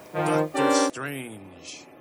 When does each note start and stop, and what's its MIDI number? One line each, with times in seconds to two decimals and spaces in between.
0.14 0.41 51
0.14 0.41 53
0.55 0.86 61
0.55 0.86 62
0.55 0.86 67
0.55 0.86 70
0.55 0.86 72
0.55 0.86 74